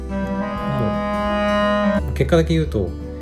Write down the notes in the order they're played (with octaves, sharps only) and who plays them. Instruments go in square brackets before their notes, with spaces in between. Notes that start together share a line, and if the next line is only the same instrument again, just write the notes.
[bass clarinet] G3
G3
G#3
G3